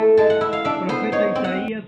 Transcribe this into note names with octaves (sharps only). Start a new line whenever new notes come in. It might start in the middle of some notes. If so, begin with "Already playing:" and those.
Already playing: A3 E4
G#3 A5
F#5
E4 E5
F5
D4 E5
B3 C5
D#4 C#5
C4
F#5